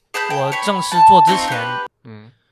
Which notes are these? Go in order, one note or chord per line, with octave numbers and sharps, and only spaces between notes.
G#4 A5 B5 G6
G5
C#5 B5
A5
C4 D#4 F4 C#6
G4 B4